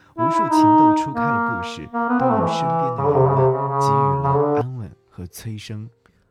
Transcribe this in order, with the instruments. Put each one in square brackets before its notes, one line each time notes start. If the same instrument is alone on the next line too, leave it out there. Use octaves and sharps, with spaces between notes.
[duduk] E4
E4
D#4
A#3
A#3
B3
C4
A3
E3
C#3
D3
C3
C#3
C3
C#3
C#3
C#3
D3